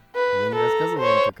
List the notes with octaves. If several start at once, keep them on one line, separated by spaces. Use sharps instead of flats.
B4
A4 A#5
C5 C#5